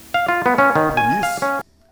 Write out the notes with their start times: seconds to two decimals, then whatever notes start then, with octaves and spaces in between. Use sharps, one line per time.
0.14 F5
0.28 F4
0.46 B3
0.58 C#4
0.76 D#3
0.97 G#5
1.23 F5
1.42 C#4